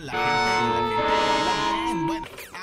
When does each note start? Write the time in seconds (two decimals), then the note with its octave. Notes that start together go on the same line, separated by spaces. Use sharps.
0.13 A#2 A4 F#5 A#5
0.98 G#3 D4 D#4
1.46 E4 C6